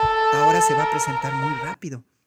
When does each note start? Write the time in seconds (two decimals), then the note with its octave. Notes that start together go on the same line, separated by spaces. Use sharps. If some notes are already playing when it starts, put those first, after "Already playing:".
Already playing: A4
0.79 A#4
1.23 A#4